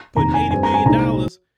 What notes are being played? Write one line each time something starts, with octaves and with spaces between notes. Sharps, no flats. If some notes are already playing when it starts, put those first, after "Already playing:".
F1 D#2 D#3 A#5
G#5
G2 G3 C4 G#5
A#5
G#5
C2 A#2 G#3 C4 D#4 A#5